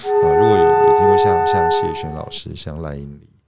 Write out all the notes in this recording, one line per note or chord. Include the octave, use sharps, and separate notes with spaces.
G#4 F#5 A5